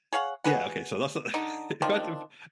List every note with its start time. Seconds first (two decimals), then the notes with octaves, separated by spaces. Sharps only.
0.13 G#4 C#5 F5 F#5
0.44 F#4 G#4 B4 F#5
1.34 D3 D#4
1.82 D#3 F3 C4 D4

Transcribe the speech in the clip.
yeah, okay. So that's if I had